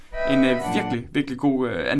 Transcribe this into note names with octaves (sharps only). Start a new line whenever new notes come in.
B4 D#5 E5 G5 B5
A#2 F#3 D4 F#5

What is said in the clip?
En øh, virkelig, virkelig god øh, 2.